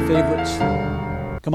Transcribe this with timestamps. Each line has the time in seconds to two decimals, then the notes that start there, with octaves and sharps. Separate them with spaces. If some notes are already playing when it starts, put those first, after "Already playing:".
Already playing: E2 C#3 E3 A3
0.15 E5
0.38 F5
0.60 E1 D#2 D3 G3 F5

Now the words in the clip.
favorites. Come